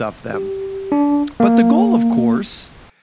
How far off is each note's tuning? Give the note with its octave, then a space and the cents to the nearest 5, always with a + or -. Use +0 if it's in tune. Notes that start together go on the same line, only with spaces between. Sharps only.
G4 -15
D4 -25
A#3 -10